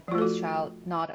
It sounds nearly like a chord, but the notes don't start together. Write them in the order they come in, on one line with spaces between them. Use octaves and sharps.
F3 F4 A3 A4 F#4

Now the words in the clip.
first child not